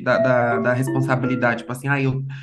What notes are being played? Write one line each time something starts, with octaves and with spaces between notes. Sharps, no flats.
E5
G4
E4
B4